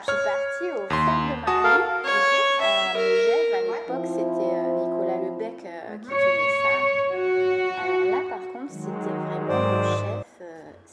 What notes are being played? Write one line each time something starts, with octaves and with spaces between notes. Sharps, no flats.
C#5 F6
D#2 C6
F#4 A5 D#6
A4 A#4 F5
C#5
E5
A#4
F3 C4 E4
C#5
F#4
D#3 F#3 G#3
G#2 C5 D5